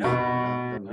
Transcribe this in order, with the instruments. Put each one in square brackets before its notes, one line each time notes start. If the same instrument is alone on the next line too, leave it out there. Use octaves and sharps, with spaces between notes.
[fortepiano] B2